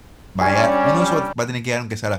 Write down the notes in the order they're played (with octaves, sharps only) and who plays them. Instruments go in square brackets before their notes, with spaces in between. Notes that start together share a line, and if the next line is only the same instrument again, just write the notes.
[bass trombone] G3 [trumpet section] C#4 [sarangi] D4 [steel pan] G#5